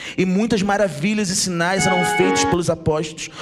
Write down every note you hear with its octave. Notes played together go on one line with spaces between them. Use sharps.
G#4 F#5
C#4 A#4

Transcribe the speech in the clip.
e muitas maravilhas e sinais eram feitos pelos apóstolos.